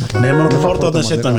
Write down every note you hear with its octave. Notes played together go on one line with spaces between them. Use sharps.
F#4
C#5
A#4